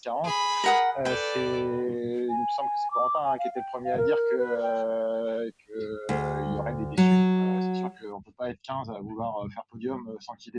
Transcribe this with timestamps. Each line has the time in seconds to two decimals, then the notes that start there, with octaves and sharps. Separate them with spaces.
0.24 G#4 B5
0.64 A#4 F#5 D#6
1.05 A4 B4 D5 G5
2.29 G#5
2.60 G#5
2.91 D6
3.24 G#5
3.39 F5
3.55 G5
3.85 F5
3.97 A#4
4.38 B4
4.63 G5
6.09 D2
6.98 F#3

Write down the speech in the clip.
40. Euh, c'est, il me semble que c'est Corentin hein, qui était le premier à dire que euh, qu'il y aurait des déçus. Euh, c'est sûr qu'on peut pas être 15 à vouloir faire podium sans qu'il y